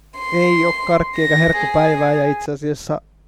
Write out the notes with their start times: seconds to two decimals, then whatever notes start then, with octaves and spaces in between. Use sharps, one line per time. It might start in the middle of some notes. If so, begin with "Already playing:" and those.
0.18 C6
1.16 A#6
1.57 G#4